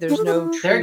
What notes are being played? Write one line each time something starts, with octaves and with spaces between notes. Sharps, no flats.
D4
A4
G#4
E4